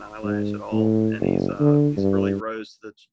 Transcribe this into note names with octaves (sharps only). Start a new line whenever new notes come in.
G#2
A2
F#1
D3
G2